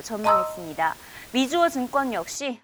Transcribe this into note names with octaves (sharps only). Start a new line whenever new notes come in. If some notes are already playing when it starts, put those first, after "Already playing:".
D#5 A5 A#5 C6 D#6 E6